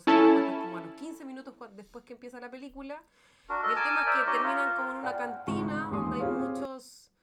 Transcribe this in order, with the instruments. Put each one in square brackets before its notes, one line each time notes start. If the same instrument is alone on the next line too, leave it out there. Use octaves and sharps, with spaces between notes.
[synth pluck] C#4 E4 A4 A5
[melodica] D4 F#4 A#4
A4 D#5
A#4 G#5 A5 D6
A#4 C5 D5 E5
D#4 G4 C#5 D#5
F4 A#4
[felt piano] D5 F#5 G5
F#5
G#1 C#2 C#6
E1 D#2 G#3 G4 C6 D#6
C4 F4 G4 G#4 C#5 F5